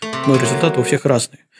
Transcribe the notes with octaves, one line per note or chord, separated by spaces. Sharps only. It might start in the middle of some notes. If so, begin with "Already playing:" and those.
A3
C3
C4
F#3
A#3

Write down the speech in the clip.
но результаты у всех разные.